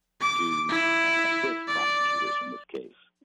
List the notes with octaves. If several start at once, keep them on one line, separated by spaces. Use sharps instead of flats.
D6
E4
D5